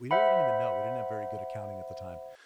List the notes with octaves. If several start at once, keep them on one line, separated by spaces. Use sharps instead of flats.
C5 E5 F#5 B5